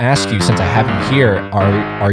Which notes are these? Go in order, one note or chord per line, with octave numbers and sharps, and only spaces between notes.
G2 G3
F2 F3
F2 F3
C#2 C#3
C2 C3
A#1 A#2
G#1 G#2
G2
F2
G2
G#1 G#2
G#1 G#2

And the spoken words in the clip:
ask you since I have you here, are are